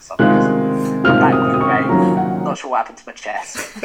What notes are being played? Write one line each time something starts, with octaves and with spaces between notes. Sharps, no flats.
C3 D#3 G#3 C4 F4 F#6
C3 D#3 G#3 C4 F4 F6
D#6
D#6
C#6
D#3 F#3 A#3 C#4 F4 A#5
F#5